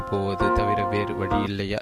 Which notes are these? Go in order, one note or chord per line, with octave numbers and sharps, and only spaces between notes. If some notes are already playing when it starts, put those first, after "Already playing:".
Already playing: C4 F4
F3 A#3 F4
A#3 D#4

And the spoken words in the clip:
போவது தவிர வேறு வழி இல்லையா